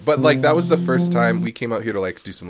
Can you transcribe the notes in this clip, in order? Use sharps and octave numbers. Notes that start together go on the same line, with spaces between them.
C3
F3
F3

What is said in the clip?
But like that was the first time we came out here to like do some